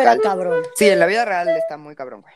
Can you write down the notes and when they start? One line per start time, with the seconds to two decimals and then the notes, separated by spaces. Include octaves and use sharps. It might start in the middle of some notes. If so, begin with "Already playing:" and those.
0.16 A4
0.48 B4
0.81 D5
1.46 E5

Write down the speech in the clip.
era cabrón. Sí, en la vida real está muy cabrón, güey.